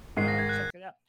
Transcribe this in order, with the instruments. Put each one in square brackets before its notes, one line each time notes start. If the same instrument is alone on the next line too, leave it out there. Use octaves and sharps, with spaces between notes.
[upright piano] G#2 D#3 G#3 [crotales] C7
[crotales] A#6
G#6
F#6